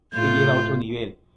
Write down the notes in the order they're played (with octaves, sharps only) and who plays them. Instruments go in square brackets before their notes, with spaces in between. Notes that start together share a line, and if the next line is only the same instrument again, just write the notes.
[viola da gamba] A2 F4 [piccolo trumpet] G6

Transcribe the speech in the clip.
te lleva a otro nivel.